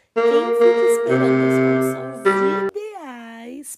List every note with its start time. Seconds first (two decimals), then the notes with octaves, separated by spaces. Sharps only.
0.16 A#3
0.60 A#3
1.09 C3
2.25 G3